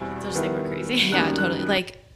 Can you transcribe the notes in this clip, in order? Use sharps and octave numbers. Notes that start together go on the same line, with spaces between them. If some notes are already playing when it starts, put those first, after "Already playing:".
Already playing: E2 B2 G3 C4 E4
D#3 G3 B3 E4
F#2 D#3 G3 D#4 F#6
F#6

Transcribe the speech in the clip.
they'll just think we're crazy. yeah, totally. Like,